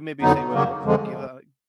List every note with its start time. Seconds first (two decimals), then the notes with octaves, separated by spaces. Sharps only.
0.22 F2 D3 F#3 B3 D#4
0.52 F#2 C#3 F#3 A#3
0.83 F2 D3 F3 G#3